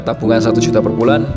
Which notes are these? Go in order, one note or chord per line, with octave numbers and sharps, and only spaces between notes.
G3 E4
F4
A#2
G3
A4
A#2 E4